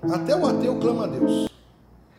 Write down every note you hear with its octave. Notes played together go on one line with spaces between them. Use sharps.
E3
A3 C4 D#4
E3
A3 C4 D#4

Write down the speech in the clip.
Até o ateu clama a Deus.